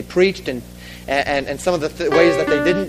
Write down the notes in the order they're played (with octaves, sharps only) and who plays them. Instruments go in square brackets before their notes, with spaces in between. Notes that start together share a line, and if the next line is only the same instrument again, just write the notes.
[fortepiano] G4 C#5
D4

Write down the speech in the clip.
preached, and, and, and some of the th- ways that they didn't